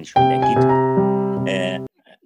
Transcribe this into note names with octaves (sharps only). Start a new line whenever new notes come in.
C3 G5
G#5
C3
A#5
G3
C3